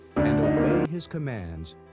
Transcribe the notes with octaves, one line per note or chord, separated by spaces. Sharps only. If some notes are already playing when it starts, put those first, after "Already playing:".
D2 D4
D#4
A#3
F4